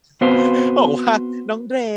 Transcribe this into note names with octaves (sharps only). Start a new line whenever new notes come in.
B3 C4 F#4 B4 C5 F5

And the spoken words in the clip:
บอกว่าน้องเดร